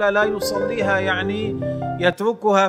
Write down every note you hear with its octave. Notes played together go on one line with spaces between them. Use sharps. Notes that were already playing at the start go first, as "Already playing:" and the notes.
D2 D3 G4
C5
B4
C5
G2 E3 C5
A4
G4
E2 C3 E3 G4
D5
F5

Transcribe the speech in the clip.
لا يصليها يعني يتركها